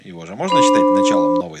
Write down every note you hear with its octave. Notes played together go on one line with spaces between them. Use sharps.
D4 C5 B5